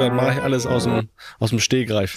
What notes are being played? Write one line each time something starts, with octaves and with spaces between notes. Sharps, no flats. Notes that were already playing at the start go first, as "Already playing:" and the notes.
Already playing: B2 G3 B3
B4
F2 C#3 F#3 A#3 A#4